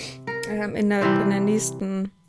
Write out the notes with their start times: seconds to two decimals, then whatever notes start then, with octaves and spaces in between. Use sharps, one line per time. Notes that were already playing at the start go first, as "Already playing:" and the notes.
Already playing: C3
0.27 A#4
1.01 C3 E3 G3 C5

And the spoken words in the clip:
ähm, in, der, in der nächsten